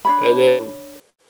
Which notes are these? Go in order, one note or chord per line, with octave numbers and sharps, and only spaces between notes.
D4 C#5 B5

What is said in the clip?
and then